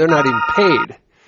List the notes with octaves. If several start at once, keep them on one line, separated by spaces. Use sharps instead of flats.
A#5 D#6 F6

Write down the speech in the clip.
they're not even paid.